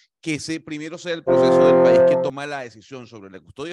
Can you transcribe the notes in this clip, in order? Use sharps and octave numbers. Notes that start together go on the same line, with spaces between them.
C3 F3